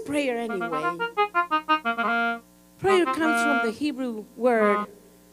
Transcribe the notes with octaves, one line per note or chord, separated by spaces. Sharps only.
A#3
A#3
C4
F4
A#4
G#4
F4
D#4
D#4
A#3
A#3
G#3
A#3
G#3
C4
A#3
G#3